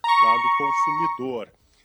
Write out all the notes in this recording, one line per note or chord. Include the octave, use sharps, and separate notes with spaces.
A#5 C#6